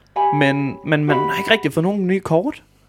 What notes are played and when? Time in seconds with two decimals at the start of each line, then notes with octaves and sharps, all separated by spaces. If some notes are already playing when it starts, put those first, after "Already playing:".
0.16 G4 C#5 G#5 B5
1.07 F#4 G4 F5 B5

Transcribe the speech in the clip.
Men, men man har ikke rigtig fået nogen nye kort.